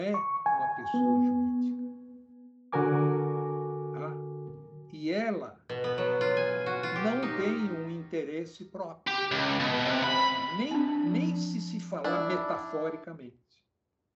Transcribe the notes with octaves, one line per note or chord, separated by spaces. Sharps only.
C#6
G#5
B3
D3 F#4 A4 A#4 G#5 D6
B2
B3
F#3
F4
G#5
F#4
F4
G4
D#4
G4
C#2
B2
C3
B5
C4 D4
F3
D4 E4